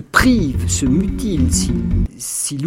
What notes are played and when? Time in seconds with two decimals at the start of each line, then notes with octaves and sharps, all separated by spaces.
0.20 G#2
0.38 A#2
0.54 F2
0.86 F#3
1.08 C#4
1.37 E2
1.53 F#3
1.69 F3
1.91 F#1